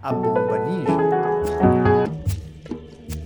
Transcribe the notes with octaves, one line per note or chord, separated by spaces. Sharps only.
B2 F#3 A4
A4
B4
A4
C#3 E3 A4
G#4
F#4
G#4
B2 F#3
G#4